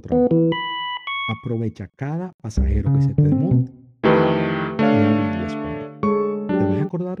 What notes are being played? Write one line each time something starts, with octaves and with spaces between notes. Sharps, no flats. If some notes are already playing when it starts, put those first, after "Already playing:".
B3
E3
B5
C#6
C2
C#3
D3
C4
B2
F2 D#3 E3 A3 G4 B4
D3 A3 D4 C#5 F5
G#3 A4 C#5 C#6
F#3 D4 G4